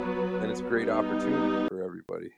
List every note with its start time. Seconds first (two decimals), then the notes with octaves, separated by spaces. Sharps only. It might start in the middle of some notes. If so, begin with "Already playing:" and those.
Already playing: F#3 B3 F#4 B4
0.79 G3 B3 D#4